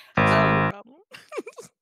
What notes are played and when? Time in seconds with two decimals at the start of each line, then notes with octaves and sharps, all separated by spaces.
0.17 G#1